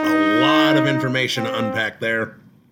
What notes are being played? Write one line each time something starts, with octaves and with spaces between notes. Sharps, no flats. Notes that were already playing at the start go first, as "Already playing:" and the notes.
Already playing: D#4
C4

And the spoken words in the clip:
A lot of information to unpack there.